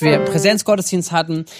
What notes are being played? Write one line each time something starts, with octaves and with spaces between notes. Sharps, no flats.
A3 A#4
G3 C5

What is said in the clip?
wir im Präsenzgottesdienst hatten.